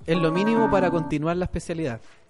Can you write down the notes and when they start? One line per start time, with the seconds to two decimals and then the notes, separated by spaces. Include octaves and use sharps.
0.14 D#3 C#4
0.35 A#3 D#4
0.46 D#4
0.56 C#3 D4
0.77 E2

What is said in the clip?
Es lo mínimo para continuar la especialidad.